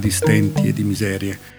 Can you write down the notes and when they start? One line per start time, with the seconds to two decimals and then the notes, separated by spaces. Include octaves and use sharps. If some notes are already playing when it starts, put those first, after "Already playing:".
0.05 F#2
0.22 D#3 D#4 A#4
0.56 D3 G3